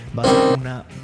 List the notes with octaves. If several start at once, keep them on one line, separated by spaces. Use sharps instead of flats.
D#3 G3 C4 C#4